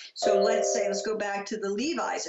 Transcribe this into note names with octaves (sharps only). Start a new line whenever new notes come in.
G4 C5 D5 D#5 F5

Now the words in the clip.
So let's say, let's go back to the Levi's.